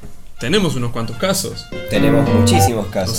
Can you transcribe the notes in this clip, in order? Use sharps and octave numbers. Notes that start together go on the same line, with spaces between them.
C5
C#3 E3
G2 A#3
G2 G5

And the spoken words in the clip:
Tenemos unos cuantos casos. Tenemos muchísimos No casos.